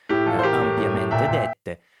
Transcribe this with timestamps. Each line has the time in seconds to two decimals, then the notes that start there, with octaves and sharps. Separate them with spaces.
0.09 A2 E4 G4
0.26 E3 F4 A4
0.39 C5
0.43 E3 G4 A#4
0.61 A2
0.77 A2
0.94 A2
1.11 A#2 E5 G5
1.28 A#2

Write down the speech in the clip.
eh, ampiamente dette.